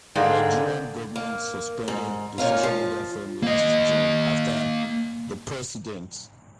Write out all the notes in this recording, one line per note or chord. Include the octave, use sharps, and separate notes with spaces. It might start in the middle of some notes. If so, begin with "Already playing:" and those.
G#2 D3 G#3 A#3 D5 G5
A#3
G#2
A#2 C#4 D#4 F4
F3
A#3 D#5